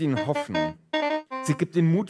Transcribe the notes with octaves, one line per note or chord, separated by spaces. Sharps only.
D#4
D4
D#4
D#4
D4
D#4
C4